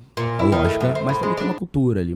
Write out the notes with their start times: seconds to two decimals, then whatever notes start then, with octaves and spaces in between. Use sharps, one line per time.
0.17 A#2
0.39 E4
0.52 D#3
0.64 A3
0.80 F#2
0.95 C5
1.09 A2
1.23 G#3
1.37 D4